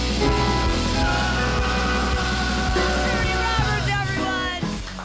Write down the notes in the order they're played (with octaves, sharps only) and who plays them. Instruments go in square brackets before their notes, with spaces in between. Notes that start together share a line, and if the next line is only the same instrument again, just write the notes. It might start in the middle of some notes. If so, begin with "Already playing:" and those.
[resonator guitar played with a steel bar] C3 C#4 G#4 [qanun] G3 G#3 [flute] E4 [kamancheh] B4
[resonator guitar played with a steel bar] C4 [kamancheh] E4 G#5
[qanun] G#3 D5 [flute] B4 [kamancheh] D#6
[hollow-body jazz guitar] F4 F#4 C5 D5 E5 F5
A2 C3
B3 C4 D#4 E5
E3 G#3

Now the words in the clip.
Journey Roberts, everyone!